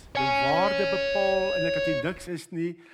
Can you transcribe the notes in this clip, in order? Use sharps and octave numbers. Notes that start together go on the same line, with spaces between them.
C#5 G#5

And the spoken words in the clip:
jou waarde bepaal eintlik dat jy niks is nie,